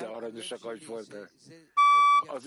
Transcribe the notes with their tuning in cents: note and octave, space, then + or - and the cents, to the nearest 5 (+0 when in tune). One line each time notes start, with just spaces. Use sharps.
D6 -35